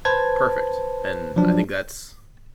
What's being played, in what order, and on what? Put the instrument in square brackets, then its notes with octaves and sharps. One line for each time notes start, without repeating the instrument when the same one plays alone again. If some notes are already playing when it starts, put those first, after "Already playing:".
[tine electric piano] B4 C5 A5 G#6
F3 F#3 D4